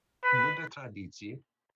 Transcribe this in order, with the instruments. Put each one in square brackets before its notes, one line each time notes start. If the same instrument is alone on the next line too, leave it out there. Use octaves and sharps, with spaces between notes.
[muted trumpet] B4